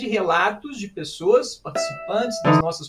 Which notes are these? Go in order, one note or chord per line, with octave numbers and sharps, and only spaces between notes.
E5
D3 E3 D#4